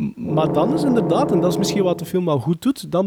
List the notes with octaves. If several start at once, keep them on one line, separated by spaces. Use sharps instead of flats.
E2 G#2 D3 E3 F3